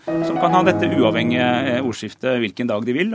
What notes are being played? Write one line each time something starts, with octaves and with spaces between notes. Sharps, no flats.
E3 D#5
E3 E5
E3 F#5
E3 G#5
G#2
E3
E3
E3